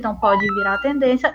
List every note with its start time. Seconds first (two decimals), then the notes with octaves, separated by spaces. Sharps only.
0.22 A5
0.31 B5
0.40 B6
0.49 E6
0.58 F6